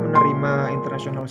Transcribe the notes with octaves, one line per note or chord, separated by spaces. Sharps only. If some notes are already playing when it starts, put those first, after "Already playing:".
Already playing: A#2 F3 G#3
C6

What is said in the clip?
menerima international